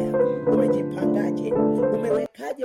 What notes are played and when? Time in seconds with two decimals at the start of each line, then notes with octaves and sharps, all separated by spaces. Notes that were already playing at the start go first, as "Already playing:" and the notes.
Already playing: D3 A3 D4 F4 C5
0.14 C5
0.19 B4
0.46 D3 A3 D4 F4 B4
0.57 C5
0.68 B4
1.01 D3 A3 D4 F4
1.51 B4
1.55 D3 A3 D4 F4 A4
1.78 B4
1.83 C5
2.10 C4 D5